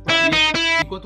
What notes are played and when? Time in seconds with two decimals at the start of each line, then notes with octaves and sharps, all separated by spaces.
0.09 E4
0.33 D#4
0.55 E4